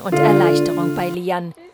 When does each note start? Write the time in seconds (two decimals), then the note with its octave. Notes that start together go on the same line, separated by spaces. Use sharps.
0.12 D3 F4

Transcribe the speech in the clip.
und Erleichterung bei Lian.